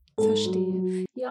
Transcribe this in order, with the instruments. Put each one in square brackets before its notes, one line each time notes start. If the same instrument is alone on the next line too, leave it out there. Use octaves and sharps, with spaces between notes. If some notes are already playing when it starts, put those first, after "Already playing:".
[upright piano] G#2 [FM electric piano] A4
[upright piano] F#3
F#3